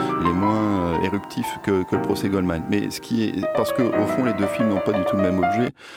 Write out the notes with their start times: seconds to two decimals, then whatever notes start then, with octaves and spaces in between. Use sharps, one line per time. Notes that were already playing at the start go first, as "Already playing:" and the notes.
Already playing: C2 C3 D#3 F#3 E6
0.09 D6
0.25 C6
0.43 B5
0.92 A#5
1.43 A5
1.93 C3 D#3 F#3 A#3
3.43 D#5
3.55 D5
3.68 C#5
3.80 D5
3.92 G#2 D#3 F#3 B3 D#5
4.09 E5
4.26 E5
4.42 D5
4.60 C#5
4.76 D5
4.94 D5
5.06 D5
5.19 D#5
5.43 F5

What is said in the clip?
il est moins euh, éruptif que, que, le procès Goldman. Mais ce qui est parce que au fond, les deux films n'ont pas du tout le même objet.